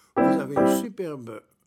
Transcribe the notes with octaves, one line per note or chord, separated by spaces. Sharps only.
G3 C4 E4 G4
G3 C4 E4 G4